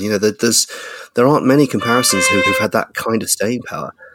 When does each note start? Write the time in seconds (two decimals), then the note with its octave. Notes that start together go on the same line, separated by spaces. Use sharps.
1.81 D5
2.13 C5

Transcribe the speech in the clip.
You know, there- there's there aren't many comparisons who, who've had that kind of staying power.